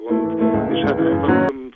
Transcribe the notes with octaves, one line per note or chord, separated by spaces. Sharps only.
A3 E4
E3
A3 E4
C#2
C#3 E3
C#2
C#3 E3
F#2
D#3 F#3 C#4 F#4